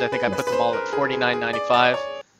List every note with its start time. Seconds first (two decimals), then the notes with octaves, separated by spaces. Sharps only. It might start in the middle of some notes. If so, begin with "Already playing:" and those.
Already playing: G#4
0.12 B4
0.33 B4
0.47 B4
0.52 C5
0.73 A#4
0.93 G#4
1.13 G#4
1.33 G#4
1.53 D5
1.73 D5
1.94 C#5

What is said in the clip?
I think I yes. put them all at forty nine ninety five,